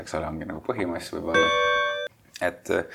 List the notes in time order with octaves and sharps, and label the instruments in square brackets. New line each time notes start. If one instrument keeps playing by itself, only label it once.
[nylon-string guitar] B4 [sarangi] D5 [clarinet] C#6 [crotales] G6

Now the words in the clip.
eks ole, ongi nagu põhimass võib-olla. Et